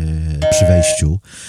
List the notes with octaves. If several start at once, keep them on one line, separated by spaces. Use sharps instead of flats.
D#3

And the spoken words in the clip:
przy wejściu